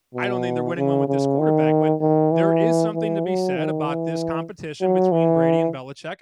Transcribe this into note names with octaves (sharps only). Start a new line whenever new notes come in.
B2
C#3
C#3
D#3
D#3
E3
E3
F#3
D#3
E3
F#3
E3